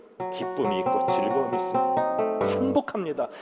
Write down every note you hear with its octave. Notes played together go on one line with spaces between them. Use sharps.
F#3
F#4
F#3
C4
F#3
F#4
F#3
C4
D#4
A3
G2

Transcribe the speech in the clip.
기쁨이 있고 즐거움이 있습니다. 행복합니다.